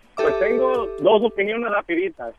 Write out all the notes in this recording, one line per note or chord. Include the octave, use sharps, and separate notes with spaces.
G4 A4 E5 D6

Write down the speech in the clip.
pues tengo dos opiniones rapiditas.